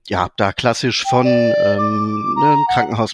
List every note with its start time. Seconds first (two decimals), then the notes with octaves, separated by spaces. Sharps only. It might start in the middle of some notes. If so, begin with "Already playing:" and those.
1.05 G5
1.24 D5
1.78 D6
2.07 D6
2.36 A#5
2.68 F#5